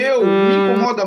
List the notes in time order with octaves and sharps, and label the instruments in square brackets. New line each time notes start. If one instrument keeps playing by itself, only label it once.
[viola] G3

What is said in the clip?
eu me incomoda